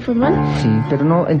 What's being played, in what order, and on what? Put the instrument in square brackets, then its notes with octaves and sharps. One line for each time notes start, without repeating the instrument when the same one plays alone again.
[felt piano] D2